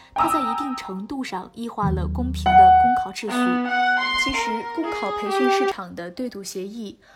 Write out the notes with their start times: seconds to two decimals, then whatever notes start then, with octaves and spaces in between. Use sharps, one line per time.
0.16 G5 G#5 A#5 D#6 E6
1.83 D#2 D#3 F#3
2.46 F#5
3.28 B3
3.68 F#5
4.00 C6
4.37 A#4
4.84 G#4
5.29 G4